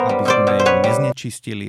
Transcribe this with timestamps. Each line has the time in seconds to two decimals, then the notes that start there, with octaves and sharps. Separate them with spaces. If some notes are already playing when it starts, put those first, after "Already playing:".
Already playing: B3 A#4 C5
0.09 G3
0.25 B2 C5 D5
0.47 B2
0.59 C5
0.65 B3 B4 C#5
0.84 G3